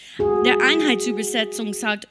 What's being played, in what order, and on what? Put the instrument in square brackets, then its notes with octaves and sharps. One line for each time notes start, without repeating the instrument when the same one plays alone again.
[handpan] F#4 G#4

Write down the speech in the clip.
Der Einheitsübersetzung sagt,